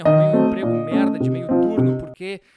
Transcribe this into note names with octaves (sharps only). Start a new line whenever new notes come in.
D#3 D#5
F#3 A3 C4
A#2
A3 C#4
C3
F3 C4
C3